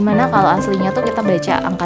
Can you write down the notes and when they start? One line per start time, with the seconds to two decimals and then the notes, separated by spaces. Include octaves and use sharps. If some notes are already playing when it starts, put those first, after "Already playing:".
0.12 E2 D5
0.35 D3 D5
0.57 C4 C5
0.80 D2 C5
0.97 D5
1.03 A3 C5
1.25 D3 D5
1.48 C4 E5